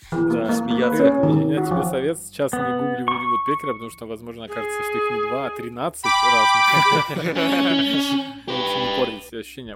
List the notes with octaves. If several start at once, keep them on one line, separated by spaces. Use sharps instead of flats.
E3
A#3
A#3
A#3
B4
C#4
D#3
F#4
F3
B3
C#6
G#4
G5 B5 D6
C#4
G4 B4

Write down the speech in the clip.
Да. Смеяться, как Вуди. У меня тебе совет, сейчас не гугли Вуди Вудпекера, потому что, возможно, окажется, что их не два, а 13 разных. Лучше не портить себе ощущения.